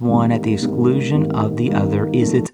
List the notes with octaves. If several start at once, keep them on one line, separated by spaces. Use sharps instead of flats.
G#1 G#2 D#3 G3 A#3
G#1 G#2 D#3 G3 A#3
G#1 G#2 D#3 G3 A#3
G#1 G#2 D#3 G3 A#3
F3 A3 D4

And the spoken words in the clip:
one at the exclusion of the other is its